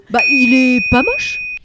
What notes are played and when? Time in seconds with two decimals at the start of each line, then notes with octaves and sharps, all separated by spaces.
0.19 D#7